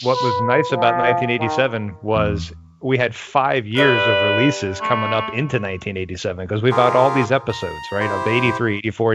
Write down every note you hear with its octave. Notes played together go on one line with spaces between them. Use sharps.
B4
F3
D#3
E2
G3 D4 B4 E5
A3
F4 G4 G#4 A#4
A#5
E4 G4 C5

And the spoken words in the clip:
What was nice about 1987 was we had five years of releases coming up into 1987 because we've had all these episodes, right? Of the 83, 84.